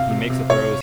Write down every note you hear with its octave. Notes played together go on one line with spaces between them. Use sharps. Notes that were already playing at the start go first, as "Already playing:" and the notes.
Already playing: C3 F5
C3
C3
C3 C#5